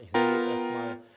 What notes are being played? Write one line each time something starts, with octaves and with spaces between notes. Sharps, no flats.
B3 F4 A#4 G5 A#5